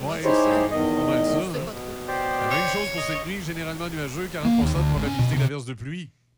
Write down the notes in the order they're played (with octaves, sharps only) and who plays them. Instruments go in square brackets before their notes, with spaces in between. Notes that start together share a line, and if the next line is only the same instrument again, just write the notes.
[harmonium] D#4 E4 G4 G#4 C5 C#5
E2 D#3 D#5
[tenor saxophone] C3
B2
[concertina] G4 C5 D5
[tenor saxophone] C#5
[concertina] D#5
[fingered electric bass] A#3
D#2
D2
G#1
C#4
B2
C3